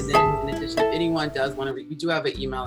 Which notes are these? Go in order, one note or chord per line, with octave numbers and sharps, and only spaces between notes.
G#4 E5 A5
A4 E5